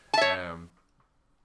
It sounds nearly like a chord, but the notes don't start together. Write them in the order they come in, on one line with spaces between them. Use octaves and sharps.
A5 E5 C#5